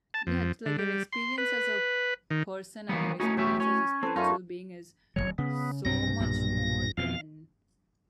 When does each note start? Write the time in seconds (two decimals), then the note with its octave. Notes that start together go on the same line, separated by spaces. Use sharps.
0.14 A5
0.27 F2
0.66 D3
0.78 G3
1.13 C6
1.38 B4
2.31 D#3
2.89 D#3 E3 G3 A#3 B3
3.20 A3 C#4 D#4 E4 F#4
3.37 E2 C#4 G4 E5
3.60 C#4 C#6
4.03 C4 A4 B4
4.16 F#2 A3 C#4 D#4 F4
5.16 D1 D#2 F#3 C#5
5.38 C#3 B3
5.85 B1 G2 C3 C4 A#6
6.20 B1 A#2
6.97 F2 B2 F3 F5